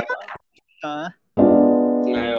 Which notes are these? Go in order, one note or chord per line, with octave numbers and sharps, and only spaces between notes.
G#3 B3 D4 F4